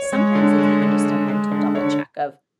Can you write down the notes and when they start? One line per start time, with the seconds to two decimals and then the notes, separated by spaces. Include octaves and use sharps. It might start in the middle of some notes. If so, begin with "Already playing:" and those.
Already playing: C#5
0.12 G#3
0.35 D3
0.58 G#3
0.82 D3
1.05 G#3
1.28 G#3
1.52 D3
1.75 D3 C#5